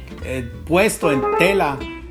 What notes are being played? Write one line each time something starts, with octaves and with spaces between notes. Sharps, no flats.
G#4
C5
G#4
A4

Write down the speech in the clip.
eh, puesto en tela